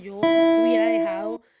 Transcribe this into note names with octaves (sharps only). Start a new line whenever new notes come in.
E4